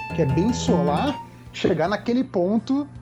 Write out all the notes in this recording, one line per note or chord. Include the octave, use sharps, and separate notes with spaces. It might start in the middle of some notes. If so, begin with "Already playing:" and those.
Already playing: A5
E2
E2
E2
F3
E2
A5
A#5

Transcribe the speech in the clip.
Que é bem solar, chegar naquele ponto